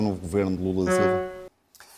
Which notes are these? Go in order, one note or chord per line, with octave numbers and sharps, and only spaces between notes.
F#3